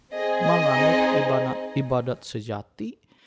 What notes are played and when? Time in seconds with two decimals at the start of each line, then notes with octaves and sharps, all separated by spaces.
0.12 C4 G#4 D#5
0.41 D#5
0.69 C4 D#4 G#4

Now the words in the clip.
menganut ibadat ibadat sejati.